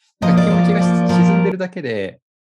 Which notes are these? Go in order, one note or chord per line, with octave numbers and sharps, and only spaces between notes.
F3 A#3 F4 D#5
D5
F3 A#3 F4
F3 A#3 F4
F3 A#3 F4 A#4